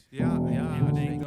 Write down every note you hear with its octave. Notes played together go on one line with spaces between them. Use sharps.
E1
E1
D3